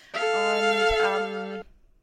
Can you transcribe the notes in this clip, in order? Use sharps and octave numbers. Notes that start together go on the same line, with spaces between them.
A4 F5